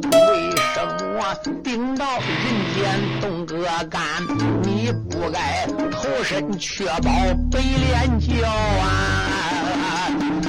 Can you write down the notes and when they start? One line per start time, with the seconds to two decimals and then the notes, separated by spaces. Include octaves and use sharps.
0.12 E5
0.57 D#4
2.19 C2 A2
4.12 D6
4.35 A2
5.03 F2
5.59 G#3
5.75 D#5
6.29 D3
6.99 D1 D#3 B3
7.76 D#2 A#2 D3 D#3
8.56 F#1 G2 D3